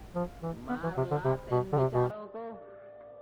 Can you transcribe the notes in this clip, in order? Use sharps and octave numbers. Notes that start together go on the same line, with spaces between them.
F3
E3
B3
E3
C3
D3
C3
B2
D3
C3
B2